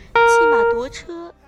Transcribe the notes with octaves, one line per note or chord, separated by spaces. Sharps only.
A#4